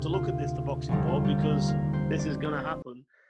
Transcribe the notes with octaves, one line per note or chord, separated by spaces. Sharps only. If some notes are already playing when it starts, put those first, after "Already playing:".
Already playing: D2 C3 G4
F4
F1 D#2 D3 G3 D#4
F4
G3 G4
A#3 A#4
A#3 A#4
C4 C5
D4 D5
C4 C5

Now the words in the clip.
to look at this, the boxing board, because this is going to happen,